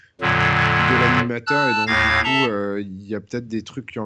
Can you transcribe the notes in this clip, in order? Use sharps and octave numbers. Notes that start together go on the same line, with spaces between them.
F2 A#2 D3 F#3
A5 E6 F#6
D#2 A2 F5 G#6 A#6
A4 E5 A5 A#5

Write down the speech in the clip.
Ah mince. de l'animateur et donc du coup euh, il y a peut-être des trucs qui ont